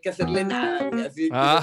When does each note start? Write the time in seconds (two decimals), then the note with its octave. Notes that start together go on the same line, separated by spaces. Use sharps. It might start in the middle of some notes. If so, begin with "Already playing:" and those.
0.21 E2
0.34 G3
0.51 B3
0.63 F4
0.80 C#4
0.92 A#3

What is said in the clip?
que hacerle nada, güey. Así que Ah.